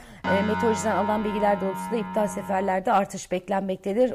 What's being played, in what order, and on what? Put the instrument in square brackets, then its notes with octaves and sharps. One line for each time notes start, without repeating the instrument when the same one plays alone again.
[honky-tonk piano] F#2 F#6